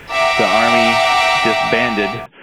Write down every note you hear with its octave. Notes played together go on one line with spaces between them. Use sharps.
E5 F#5 G5 A#5 D6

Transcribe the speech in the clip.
the Army disbanded